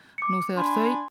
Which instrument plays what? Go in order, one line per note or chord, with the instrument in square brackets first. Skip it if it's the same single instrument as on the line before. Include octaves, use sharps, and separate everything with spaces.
[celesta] D6 C#7
[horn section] D4 G#5 B5 [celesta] C6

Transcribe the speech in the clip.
nú þegar þau,